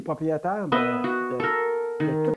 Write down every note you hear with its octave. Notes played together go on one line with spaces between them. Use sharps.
B3 B4 D#5 E5
F#4
A4 A#4
D#3